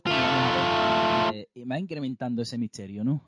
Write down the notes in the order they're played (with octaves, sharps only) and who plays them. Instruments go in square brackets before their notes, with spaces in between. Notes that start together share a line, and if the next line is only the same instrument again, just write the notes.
[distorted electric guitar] A3 F4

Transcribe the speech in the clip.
como vamos a ver, eh, va incrementando ese misterio, ¿no?